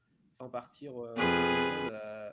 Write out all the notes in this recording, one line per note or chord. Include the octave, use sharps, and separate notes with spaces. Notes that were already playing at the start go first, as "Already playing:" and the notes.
F2 G#4 B4